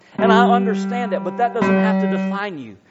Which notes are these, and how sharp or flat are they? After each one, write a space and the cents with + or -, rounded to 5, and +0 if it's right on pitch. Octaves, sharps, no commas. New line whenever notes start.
G3 -15
G3 -45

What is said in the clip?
And I understand that, but that doesn't have to define you.